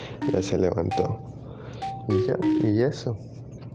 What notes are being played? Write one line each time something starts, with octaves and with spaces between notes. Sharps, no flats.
D4
G5
G5
F#4
D#4